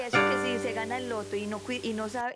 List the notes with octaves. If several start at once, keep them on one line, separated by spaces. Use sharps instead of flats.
G2 D5 F5 F#5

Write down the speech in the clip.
eso que si se gana el loto y no, y no sabe